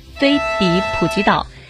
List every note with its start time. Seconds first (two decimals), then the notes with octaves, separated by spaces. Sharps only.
0.21 E5 A5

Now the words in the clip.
飞抵普吉岛，